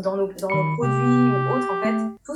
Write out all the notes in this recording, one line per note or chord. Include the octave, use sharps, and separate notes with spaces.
D#3 B5 C#7
C3 G4
A3